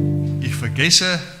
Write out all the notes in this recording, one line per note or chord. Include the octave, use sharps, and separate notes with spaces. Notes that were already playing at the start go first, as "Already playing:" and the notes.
Already playing: G2 D3 F3